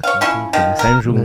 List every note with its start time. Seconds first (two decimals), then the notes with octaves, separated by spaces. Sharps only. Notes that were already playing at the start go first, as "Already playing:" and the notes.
0.03 C#5 F5
0.21 F3 C#4 E4
0.53 D#3 F3
0.79 A#4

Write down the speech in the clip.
não tem como. Sai um jogo Não.